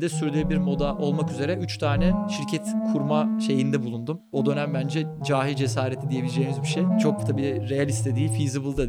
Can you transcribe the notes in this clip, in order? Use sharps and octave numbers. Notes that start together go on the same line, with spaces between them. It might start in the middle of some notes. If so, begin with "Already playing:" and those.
D#3
E3
F#3
F#3
E3
G#3
F#3
E3
G#2
A2
F#3
G#3
G#3
A3
A3
G#3
A3
A3
G#3
E3
D#3
C#3
C3
C#3
C3
A2
A2
C3
C#3
D#3
E3
E3
D#3
C#3
D#3
F#3
A3
G#3
A2
G#2
G#2
A2
A2
C#3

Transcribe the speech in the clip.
de sürdürülebilir moda olmak üzere 3 tane şirket kurma şeyinde bulundum. O dönem bence cahil cesareti diyebileceğimiz bir şey işi. Çok tabii realist de değil, feasible da